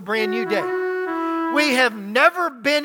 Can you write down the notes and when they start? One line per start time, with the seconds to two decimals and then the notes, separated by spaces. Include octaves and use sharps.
0.14 F#4
0.46 E4
0.61 F#4
1.07 E4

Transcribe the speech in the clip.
brand new day. We have never been